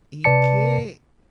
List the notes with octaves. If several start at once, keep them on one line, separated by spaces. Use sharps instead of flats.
C3 B4 D5 A5 C#7